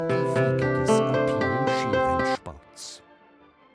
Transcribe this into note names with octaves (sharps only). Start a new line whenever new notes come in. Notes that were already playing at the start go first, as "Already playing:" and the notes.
Already playing: E3 E4
C3
C3
E4
D4 G4
A3
C5
C4 G4
C5
C5
G4